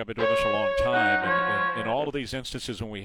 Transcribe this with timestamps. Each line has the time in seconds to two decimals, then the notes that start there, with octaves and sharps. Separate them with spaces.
0.18 C#5
0.93 D#4 F#5
1.25 F3 C#5